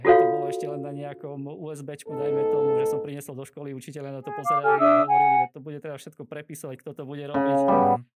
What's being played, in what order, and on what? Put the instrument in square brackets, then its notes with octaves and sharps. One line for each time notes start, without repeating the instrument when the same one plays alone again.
[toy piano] F4 F#4 A4 C#5 F5
[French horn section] G#2 B3 D#4 A4
[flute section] G#4
F5 D6
G4 A4 G#5 F6
D4 E5 D#6 E6
F#5 G#5
[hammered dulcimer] C#3
G3 B3